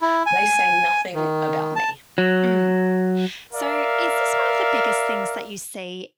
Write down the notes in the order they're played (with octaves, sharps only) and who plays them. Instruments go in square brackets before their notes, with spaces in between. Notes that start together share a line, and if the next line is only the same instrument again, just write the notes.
[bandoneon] E4
G#5
D#3
A5
[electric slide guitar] F#3
[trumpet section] A#4 D5 E5 F5